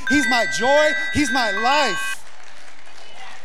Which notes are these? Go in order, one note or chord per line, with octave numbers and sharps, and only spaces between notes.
G6
B6
G#6
G6
C#6
F#7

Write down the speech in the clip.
He's my joy. He's my life